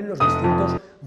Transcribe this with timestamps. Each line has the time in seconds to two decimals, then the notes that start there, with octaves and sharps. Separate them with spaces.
0.20 F1 D#6
0.44 F2